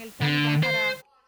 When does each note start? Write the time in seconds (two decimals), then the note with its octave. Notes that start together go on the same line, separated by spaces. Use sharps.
0.21 D3
0.63 C5